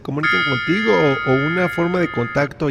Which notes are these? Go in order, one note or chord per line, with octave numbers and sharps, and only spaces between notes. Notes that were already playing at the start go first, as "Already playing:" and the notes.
D#6 F6 G#6 A6 C7 C#7